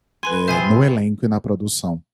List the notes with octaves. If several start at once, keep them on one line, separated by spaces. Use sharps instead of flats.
B4 G#5 B5 C6
C3 F3 F4 G#4 C5 E5 G#5 B5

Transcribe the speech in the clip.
é, no elenco e na produção.